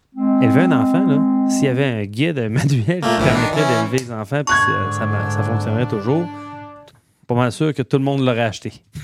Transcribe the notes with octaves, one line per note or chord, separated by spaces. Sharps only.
G#3 C4
A#2 A3 A#3
A#1 A2 E3
D#3 D4
E3 C#4
G#2 D3 D4 A5 C#6 F#6 G#6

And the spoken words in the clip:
Élever un enfant, là, s'il y avait un guide, un manuel qui permettrait d'élever les enfants, puis ça, ça, ça fonctionnerait toujours, pas mal sûr que tout le monde l'aurait acheté.